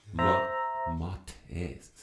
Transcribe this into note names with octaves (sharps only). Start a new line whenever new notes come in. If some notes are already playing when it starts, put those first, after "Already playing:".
C5 E5 A#5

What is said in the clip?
Ma Ja. Mattes.